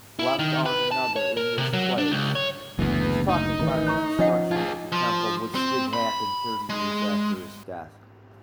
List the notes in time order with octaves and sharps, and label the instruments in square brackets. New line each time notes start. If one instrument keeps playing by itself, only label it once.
[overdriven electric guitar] E4
D#3
B4
A5
C#5
A#4
C3
F#3
D4
C#2
C#5
[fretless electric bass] F#1 D2 [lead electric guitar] E3 B3
[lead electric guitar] D#4
[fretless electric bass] A1 D#3 E3 [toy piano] E4
[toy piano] C#5 A#5 C#6
[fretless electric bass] F3 C#4 [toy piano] D4 D#5 F#5
[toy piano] D#4 [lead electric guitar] F4 G#4
[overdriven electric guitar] F3
C4
B5
G#3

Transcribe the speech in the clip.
left on another in this place. He's talking about the destruction of the temple, which did happen 30 years after his death.